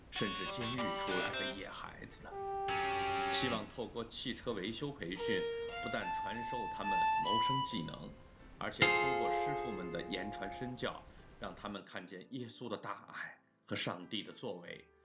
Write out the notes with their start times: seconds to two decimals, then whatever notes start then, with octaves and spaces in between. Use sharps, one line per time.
0.16 F#4 C#5
0.46 G3
0.61 D2 A3
0.78 A#2 G3 B5
1.07 A#2 D4
1.34 C3 C4
2.33 G4
2.69 F#3 C#4
5.16 A#4
5.70 F5
6.03 A5
6.33 A5
6.81 A5
7.25 B5
8.82 F4 G#4 A4 C5 F5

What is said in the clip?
甚至监狱出来的野孩子，希望透过汽车维修培训，不但传授他们谋生技能，而且通过师傅们的言传身教，让他们看见耶稣的大爱和上帝的作为，